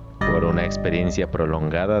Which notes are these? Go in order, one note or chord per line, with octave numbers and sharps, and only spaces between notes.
G1 G3 D5 D#5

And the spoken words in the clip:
por una experiencia prolongada